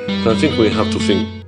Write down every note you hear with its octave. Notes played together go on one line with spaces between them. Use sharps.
G3
G3
C4
B3
A3
A3